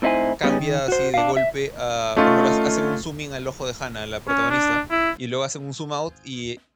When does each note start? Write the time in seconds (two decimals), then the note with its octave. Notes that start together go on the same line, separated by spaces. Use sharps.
0.02 A2 C4 D#4 E4 C5 G#5
0.44 G3 B3 C#4 D#4 G#4
0.59 D#3
0.88 F#4 C5
1.14 D4 F5
1.37 E5
2.16 A3 C#4 D#4 F4
4.28 C#4
4.50 D4
4.91 E4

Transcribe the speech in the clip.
cambia así de golpe a... Por ejemplo, hacen un zoom in al ojo de Hannah, la protagonista, y luego hacen un zoom out y